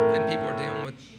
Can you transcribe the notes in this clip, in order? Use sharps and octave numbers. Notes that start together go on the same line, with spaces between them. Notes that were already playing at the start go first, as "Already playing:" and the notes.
Already playing: A2 A4 A#4